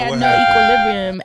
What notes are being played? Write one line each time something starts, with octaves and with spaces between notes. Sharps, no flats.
F5 G5